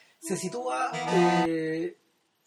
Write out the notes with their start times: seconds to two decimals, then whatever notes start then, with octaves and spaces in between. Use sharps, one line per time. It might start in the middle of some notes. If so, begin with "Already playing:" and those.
0.23 E4
0.92 E3 A#3 B3 E4
1.07 F3 B3 D#4 A5